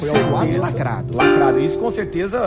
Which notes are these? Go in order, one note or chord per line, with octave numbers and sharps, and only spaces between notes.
C2 A#2 C5 G5
D4 F4 G4 D5 G5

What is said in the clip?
foi autuado e certeza- lacrado. Lacrado. Isso com certeza